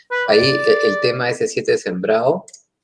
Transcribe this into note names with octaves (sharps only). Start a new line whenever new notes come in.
B4
D5